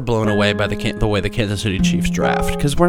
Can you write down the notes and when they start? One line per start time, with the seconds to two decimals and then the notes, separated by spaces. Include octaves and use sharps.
0.24 G#3 G#6
1.79 F3
2.21 G#4 C#5 G5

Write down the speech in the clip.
blown away by the the way the Kansas City Chiefs draft because we're